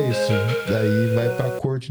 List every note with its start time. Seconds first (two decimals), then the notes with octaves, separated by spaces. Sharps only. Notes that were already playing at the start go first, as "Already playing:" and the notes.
Already playing: G#3
0.10 C5
0.29 A#4
0.47 A#4
0.65 B4
1.20 F#3